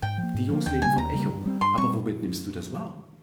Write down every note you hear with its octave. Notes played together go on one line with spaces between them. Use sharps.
G#2 G5
F3
A#3
G#2
F3 A#3
D#2 G5
C#3 G3 A#3 G#5
D#2 A#5
C#3 G3 A#3
G2
G3 C4
G2 C6
G3 C4 C#6